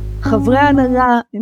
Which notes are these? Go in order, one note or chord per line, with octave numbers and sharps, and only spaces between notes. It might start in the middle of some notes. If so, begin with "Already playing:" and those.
Already playing: G#1
G#2 C#4
C#4
A#1
C4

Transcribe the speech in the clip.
חברי ההנהלה